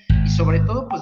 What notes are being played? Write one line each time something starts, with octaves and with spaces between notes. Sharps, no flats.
G#1